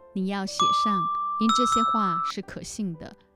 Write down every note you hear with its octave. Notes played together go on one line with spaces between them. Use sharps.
D6
E6
E6